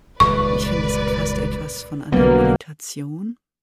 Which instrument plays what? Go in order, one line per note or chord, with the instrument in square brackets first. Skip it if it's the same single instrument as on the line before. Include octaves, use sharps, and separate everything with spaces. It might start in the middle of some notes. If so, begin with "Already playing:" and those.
[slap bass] D#1 C#2 [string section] B4 D5 [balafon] C#6
[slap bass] B1 G3 [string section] D3 A#3 [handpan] F#3 B3